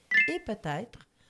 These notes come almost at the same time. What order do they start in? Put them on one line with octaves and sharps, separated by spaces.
B6 A6 C7 E7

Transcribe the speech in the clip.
et peut-être